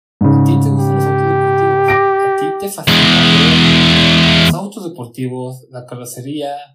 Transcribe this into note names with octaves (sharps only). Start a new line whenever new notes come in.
G#2 C#3
G4
D6 A#6 D7
E2 G#3